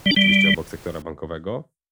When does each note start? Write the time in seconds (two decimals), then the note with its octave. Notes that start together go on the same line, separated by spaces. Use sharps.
0.06 G3
0.11 D4
0.16 G3